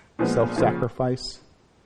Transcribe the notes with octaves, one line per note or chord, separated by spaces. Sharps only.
A#2 F3 G#3 B3
C#3 F3 A#3